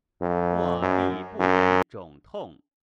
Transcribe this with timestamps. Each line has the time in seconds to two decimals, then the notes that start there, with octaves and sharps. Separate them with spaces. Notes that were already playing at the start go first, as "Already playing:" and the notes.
0.22 F2
0.81 F#2
1.40 F#2